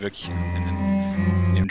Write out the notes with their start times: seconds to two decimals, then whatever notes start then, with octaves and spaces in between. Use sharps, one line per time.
0.22 F2
0.76 G3
1.13 F#2 F3